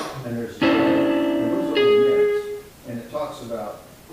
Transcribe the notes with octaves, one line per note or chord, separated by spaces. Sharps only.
C#4 D4 E4 C5
G#4